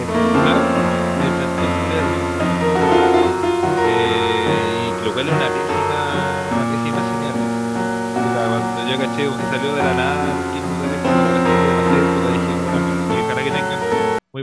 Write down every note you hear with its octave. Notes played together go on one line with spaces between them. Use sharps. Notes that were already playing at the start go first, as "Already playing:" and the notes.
Already playing: F2
A3
A#3
A#3
C#3 F3 C4
C#4
F2 C#4
C#3 F3
F2
C#3 F3
F2 D#4
A#4
F#4
C#3 F3 A4
F4
F#4
F4
F#2 F#4
F4
D#3 F#3 F#4
A#4
A4
F#2
D#3 F#3
F#2
D#3 F#3
F#2 A4
D#3 F#3
A#2
F#3
A#2
F#3
A#2 F#4
F#3
A#2
F#3
F2 F#4
C#3 F3
F2
C#4
C#3 F3 C4
C4
F2 A#4
C#3 F3
F2
C#3 F3
A2 A4
F#3
A#4
A2 A4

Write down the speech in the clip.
de. Claro, de frente se podría decir incluso Jover. Eh, y lo cual es una pésima, una pésima señal. así. Puta, cuando yo caché como que salió de la nada el King of the cuando caché que lo iban a hacer, puta, dije, puta, que ojalá que tengan muy